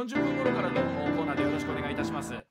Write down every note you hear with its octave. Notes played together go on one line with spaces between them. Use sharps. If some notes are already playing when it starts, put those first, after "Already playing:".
D2 C3 E3 D4
D2 C3 E3 B3
F#1 F#2 E3 C4
F#1 F#2 E3 D4
F#1 E2 C3 D4
F#1 E2 C3
A1 A2 E3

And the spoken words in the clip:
40分頃からのコーナーでよろしくお願いいたします。